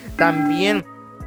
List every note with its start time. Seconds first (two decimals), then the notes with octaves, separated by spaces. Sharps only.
0.19 D4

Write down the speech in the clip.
También